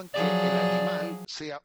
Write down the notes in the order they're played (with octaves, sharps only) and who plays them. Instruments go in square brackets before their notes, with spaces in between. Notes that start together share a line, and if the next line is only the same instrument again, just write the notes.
[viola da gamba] F3 F#3 G#4 [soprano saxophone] D5